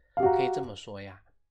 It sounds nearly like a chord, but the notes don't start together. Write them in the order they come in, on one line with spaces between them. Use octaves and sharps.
F5 G4 F#4 A#5